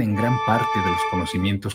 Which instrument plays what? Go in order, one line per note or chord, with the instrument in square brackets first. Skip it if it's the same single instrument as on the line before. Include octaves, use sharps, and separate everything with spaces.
[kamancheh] A4 D6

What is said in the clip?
en gran parte de los conocimientos